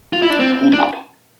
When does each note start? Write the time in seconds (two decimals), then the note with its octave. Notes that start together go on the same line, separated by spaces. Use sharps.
0.13 F4
0.22 E4
0.30 D4
0.40 C4
0.73 D4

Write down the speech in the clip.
Hut ab.